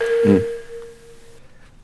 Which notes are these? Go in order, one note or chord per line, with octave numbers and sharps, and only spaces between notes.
A#4